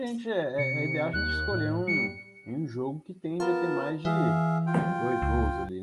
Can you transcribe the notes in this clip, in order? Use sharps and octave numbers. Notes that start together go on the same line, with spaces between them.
C3 C#7
D#2 F#6
A2
G3 C#7
B3 F4 A#4 A5
E3 G#4 E5 F5
F4 G5
C#2